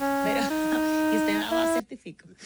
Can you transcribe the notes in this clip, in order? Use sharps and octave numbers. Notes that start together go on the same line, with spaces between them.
C#4
D#4
E4